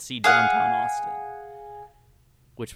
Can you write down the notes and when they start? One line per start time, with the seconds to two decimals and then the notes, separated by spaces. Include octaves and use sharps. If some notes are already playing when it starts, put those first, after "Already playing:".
0.24 G#4 F5 F#5